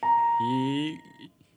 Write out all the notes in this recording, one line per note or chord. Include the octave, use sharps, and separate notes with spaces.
A#5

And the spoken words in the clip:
e,